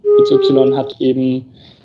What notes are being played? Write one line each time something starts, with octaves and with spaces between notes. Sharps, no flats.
G#4
G4
G#4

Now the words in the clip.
XY hat eben